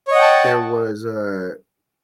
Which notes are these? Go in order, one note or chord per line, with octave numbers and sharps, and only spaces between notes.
C#5 D#5 F#5 G5 A5